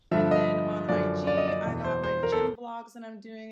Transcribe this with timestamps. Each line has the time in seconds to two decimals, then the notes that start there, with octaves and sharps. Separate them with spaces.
0.11 G2 D3 F3 E5
0.31 D#5
0.89 F#2 D3 F3 D5
1.27 D5
1.37 D#5
1.48 D5
1.66 E2 B2
1.84 C5
2.04 C5
2.23 A#4
2.32 A4